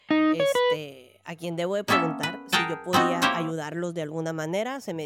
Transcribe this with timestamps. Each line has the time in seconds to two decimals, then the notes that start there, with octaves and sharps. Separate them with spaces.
0.11 D#4
0.40 C#5
0.55 B4
1.88 A#3 B3 C#4 A4 E5
2.23 B4
2.52 G#4 A#4 F#5 G5 A5
2.93 B3 C4 D#4 F#4
3.22 A#3 E4 G4 C5 C#5 F5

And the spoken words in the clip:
este, a quien debo de preguntar si yo podía ayudarlos de alguna manera, se me